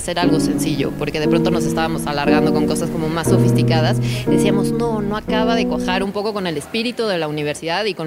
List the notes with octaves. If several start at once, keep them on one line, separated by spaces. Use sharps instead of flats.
D3 G3 C#4 E4
E3 A#3 E4
D3 F#3 A#3 D4 F#4
B2 G3 A#3 E4
D3 A#3 E4
F#3 B3 F#4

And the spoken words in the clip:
ser algo sencillo, porque de pronto nos estábamos alargando con cosas como más sofisticadas, decíamos, no, no acaba de cuajar un poco con el espíritu de la universidad y con